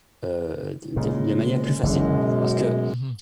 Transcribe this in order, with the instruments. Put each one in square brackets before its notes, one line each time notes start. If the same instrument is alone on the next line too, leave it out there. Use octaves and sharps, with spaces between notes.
[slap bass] A#2 C#3 [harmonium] G#3
[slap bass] F#1 D3 E3 [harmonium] F#2 G#3
[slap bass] B2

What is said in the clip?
euh, de, manière plus facile. Parce que, mm-hmm.